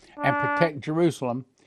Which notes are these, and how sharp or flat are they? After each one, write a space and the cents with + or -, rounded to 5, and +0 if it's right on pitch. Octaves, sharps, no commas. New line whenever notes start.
D4 -20